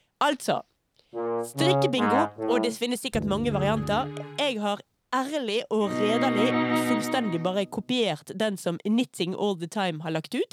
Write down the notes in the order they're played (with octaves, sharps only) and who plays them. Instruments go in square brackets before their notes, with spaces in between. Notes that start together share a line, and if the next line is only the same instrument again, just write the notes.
[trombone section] A#2
C#3
G#2
A2
[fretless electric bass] D2 G2 E3
[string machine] D3 G#4
[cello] B2 D#4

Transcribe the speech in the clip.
Altså, strikkebingo, og det finnes sikkert mange varianter. Jeg har ærlig og redelig fullstendig bare kopiert den som Knitting All The Time har lagt ut.